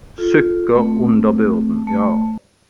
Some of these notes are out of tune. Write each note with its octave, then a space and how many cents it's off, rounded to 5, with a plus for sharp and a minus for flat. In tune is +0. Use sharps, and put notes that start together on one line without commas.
F4 +0 A4 -5
A3 +0 C4 +0
A3 +0 A5 +0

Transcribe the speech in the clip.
sukker under byrden. Ja,